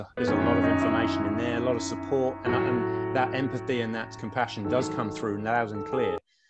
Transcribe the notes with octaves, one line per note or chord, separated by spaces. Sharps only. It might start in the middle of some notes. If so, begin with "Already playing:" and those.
B3
F#2 D#3 F#3 C#4
C#4
D#4
E4
A2 F#3 F#4
G#2 D#3 F#3 A4
A4
G#4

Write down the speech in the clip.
a, there's a lot of information in there, a lot of support, and and that empathy and that compassion does come through loud and clear.